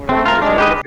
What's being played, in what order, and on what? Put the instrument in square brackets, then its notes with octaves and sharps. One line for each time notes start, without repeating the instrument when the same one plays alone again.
[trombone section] A3 [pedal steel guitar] C4
[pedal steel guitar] F4 A#4
[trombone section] G#3 [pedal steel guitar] D4
[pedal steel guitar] G4 B4 D#5